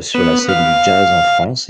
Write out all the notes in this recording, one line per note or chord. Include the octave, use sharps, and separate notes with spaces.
B3
F5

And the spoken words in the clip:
sur la scène du jazz en France